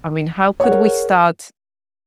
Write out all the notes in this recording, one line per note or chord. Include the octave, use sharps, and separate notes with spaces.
G#4 A#4 C#5 F#5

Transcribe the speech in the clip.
I mean, how could we start